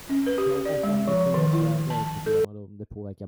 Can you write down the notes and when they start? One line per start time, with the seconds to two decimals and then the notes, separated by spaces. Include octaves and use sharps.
0.09 C#4
0.27 B4
0.38 G4
0.65 D5
0.83 G#3
1.08 F3
1.34 D#3
1.53 E4
1.90 A5
2.26 A4